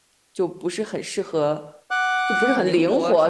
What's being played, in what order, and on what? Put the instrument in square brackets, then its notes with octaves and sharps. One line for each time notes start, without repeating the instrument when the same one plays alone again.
[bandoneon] F#5 D6 F#6